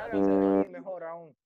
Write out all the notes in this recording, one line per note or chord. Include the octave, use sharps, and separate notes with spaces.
G2